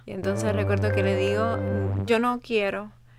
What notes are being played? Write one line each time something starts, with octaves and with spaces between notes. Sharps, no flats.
G2 D5
A2
G2
C5
A#4